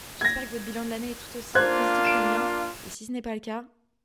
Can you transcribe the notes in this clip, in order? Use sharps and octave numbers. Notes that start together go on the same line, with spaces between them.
G#6 A#6
A#3 D4 F4 C5 F#6 G#6
D7 E7